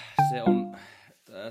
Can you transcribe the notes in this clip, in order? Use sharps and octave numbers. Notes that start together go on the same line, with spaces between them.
D3 G5
G3 D4 F4 F5